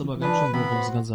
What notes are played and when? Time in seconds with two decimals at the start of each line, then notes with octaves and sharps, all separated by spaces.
0.22 C#3 D4 B4
0.54 C3 B3 B5
0.72 F#4 C5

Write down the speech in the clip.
aber ganz schön vibriert. gerum, das ganze